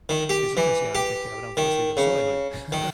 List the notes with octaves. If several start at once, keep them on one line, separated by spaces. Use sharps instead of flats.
D#3
G4
E3
G4
D#3
C#3
D#3